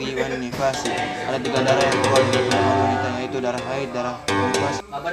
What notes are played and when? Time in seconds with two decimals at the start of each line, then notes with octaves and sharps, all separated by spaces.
0.73 D3
0.85 D#3
0.97 D3
1.45 D#3
1.56 C3
1.68 B2
1.81 F2
1.92 G2
2.04 G#2
2.16 C3
2.33 B2
2.51 G2
3.58 F2
4.28 G2
4.54 G2